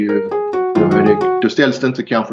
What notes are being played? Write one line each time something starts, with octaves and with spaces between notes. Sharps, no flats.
A#4
G#4
F#4
F#2 D#3 G#3 F4
F#4
G#4
F#4